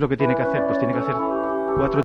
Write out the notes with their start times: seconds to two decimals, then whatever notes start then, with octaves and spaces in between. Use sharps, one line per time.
0.19 E3 B4
0.38 B4
0.45 C#4
0.57 D5
0.68 C#4
0.75 C#5
0.93 C#4 A4
1.19 E3
1.31 G4
1.43 C#4
1.68 A4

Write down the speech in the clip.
lo que tiene que hacer? Pues tiene que hacer cuatro